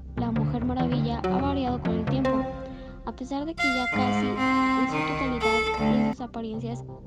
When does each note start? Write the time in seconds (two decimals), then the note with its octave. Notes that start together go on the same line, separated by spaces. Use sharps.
0.18 B1
0.36 D2
0.62 E1
0.79 E2
0.92 D2
1.24 F#3
1.39 E1
1.67 D1
1.85 F2
2.07 C#2
2.25 C4
3.58 F5
3.91 G#2
4.38 C4
4.92 D#3
5.41 A4
5.77 D2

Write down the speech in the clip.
la Mujer Maravilla ha variado con el tiempo, a pesar de que ya casi en su totalidad de sus apariencias